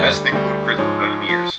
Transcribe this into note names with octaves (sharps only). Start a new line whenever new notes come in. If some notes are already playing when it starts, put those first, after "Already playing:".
Already playing: D2 D3 G3 D5
D2 D3 G3
G#2 F3 C#5
F3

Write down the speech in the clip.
Best thing Ludacris has done in years,